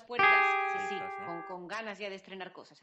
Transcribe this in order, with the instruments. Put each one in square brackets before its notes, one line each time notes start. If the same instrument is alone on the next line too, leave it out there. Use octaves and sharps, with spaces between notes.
[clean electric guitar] G4 G#4